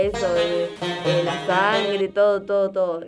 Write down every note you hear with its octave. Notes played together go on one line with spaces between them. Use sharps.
A#3
G#3
F3
D#3
C#3
F3
G3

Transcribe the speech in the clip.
eso, el- eh, la sangre, todo, todo, todo.